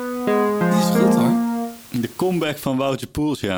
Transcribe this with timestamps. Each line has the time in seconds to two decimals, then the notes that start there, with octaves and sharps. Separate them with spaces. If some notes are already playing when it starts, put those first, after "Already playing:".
Already playing: B3
0.27 G#3
0.61 F3
0.95 A#3